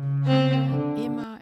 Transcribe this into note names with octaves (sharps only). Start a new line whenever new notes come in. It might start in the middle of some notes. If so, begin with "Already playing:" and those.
Already playing: C#3
C4
D3